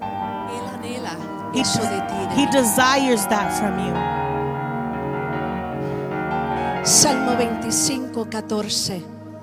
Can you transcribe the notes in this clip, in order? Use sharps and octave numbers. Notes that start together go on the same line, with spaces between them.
G2 G5 A5
G3
G2
G2
G2
E3
G3
G2
G2 F5 G5
G2
F5 G5
E3
G5 A5
G2
G2 G#5 A#5
G2 A#5
G5 A5
E3
F#5 G#5
G3
F#3 F5 G5
D#2
F#5 G#5
D#2
C#3
D#2 G#5 A#5
C#3
C#3
D#2
F#3
C#3
D#2
F#3
F#3
C#3
F#3
D#2
C#3 G5 A5
F#3
F#5 G#5
F#3
F5
E5 F#5
A3
G#5
A3 F5 G5
F2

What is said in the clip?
Él anhela He, eso des- de ti. de he mí. desires that from you. Salmo 25, 14.